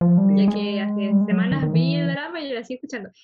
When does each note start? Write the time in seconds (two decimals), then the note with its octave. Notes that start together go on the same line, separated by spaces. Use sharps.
0.01 F3
0.18 G3
0.48 G#3
1.10 G3
1.21 G#3
1.31 F#3
1.52 D#3
1.63 D#3
1.73 E3